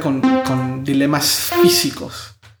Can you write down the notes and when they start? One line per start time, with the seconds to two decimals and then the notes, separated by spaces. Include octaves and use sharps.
0.23 C4
1.52 F4